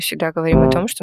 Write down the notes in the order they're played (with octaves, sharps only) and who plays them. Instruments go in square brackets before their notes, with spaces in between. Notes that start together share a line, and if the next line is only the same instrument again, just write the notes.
[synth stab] A1 [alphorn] C3